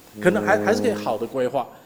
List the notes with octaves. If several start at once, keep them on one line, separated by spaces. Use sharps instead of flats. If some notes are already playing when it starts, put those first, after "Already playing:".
G#2